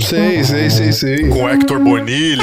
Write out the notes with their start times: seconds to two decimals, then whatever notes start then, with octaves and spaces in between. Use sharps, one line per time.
0.17 G#3
0.36 A2
1.22 C#2
1.39 C#4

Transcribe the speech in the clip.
Sei, sei, sei, sei. Com o Hector Bonilha